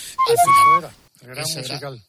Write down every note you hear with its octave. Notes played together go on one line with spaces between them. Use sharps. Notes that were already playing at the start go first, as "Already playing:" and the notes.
C6
A#4
F5
C#6